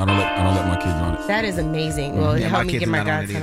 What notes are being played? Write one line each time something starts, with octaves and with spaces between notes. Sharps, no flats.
D4 D#4 F4 A4 C5